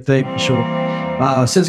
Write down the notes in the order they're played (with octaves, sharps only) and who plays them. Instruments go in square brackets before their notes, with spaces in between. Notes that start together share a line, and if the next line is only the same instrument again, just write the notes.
[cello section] E3 G3 A#3 C4